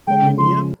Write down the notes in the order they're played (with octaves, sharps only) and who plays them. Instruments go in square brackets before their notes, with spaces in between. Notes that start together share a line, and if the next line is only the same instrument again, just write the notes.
[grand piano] G#3 [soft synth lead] G5
[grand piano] C#3
[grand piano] F3 [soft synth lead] C6